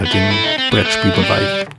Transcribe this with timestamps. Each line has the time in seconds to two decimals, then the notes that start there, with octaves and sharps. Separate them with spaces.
0.05 B3
0.12 A3
0.31 E4
0.44 D#4
0.58 C4
0.71 B3
0.85 A3
1.14 F#3
1.22 G3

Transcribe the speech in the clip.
halt den Brettspielbereich